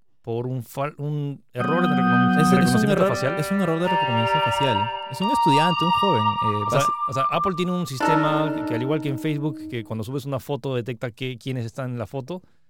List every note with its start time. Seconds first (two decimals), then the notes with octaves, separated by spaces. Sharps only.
1.60 F#3 B3 F#5 D#6 G6
2.95 G3
3.84 G3 A#5
5.22 A#5 D6
8.00 D4 D#4 A4 A#4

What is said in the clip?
por un, fal- un error en el reconomi- Es, es un reconocimiento error, facial. es un error de reconocimiento facial. Es un estudiante, un joven. eh, O sea, basi- o sea, Apple tiene un sistema que, que al igual que en Facebook, que cuando subes una foto detecta que, quiénes están en la foto.